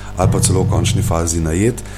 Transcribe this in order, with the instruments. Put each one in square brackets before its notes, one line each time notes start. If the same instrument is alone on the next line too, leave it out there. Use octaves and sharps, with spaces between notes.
[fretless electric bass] G2 B2 E3 F#3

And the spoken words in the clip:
ali pa celo v končni fazi najeti.